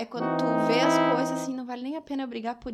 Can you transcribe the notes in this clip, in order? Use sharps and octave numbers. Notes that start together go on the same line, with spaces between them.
E3 C4 D#4 F#4
E4